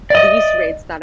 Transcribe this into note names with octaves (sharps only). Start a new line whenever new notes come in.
D5 D#5